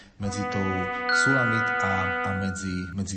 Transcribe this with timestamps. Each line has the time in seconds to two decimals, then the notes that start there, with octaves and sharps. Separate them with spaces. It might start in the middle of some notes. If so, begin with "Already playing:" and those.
0.23 B3
1.09 F6 F#6